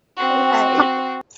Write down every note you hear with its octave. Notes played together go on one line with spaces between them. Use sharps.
C4 F#4